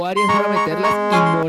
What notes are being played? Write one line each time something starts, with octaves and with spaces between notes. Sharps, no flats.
C6
G#3 A#5 C#6
A#5 C#6
G#3
A#5 C#6
C#4 G#5 C6
C6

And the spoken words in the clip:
varias para meterlas y no,